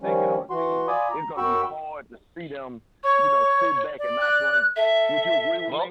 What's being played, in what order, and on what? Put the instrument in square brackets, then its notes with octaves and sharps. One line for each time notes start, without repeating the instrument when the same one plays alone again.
[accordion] D#3 F3 G3 C#4
E3 F#4 C6
F4 D5 G#5 B5 D6 D#6
A#5
F#2 F#4 G5 B5 C#6 E6
[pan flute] C#5 [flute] C#6
[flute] D5
[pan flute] F#6
[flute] A4 [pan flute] E5